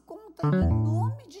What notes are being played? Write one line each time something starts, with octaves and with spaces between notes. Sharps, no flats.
D3
F#3
E2
A2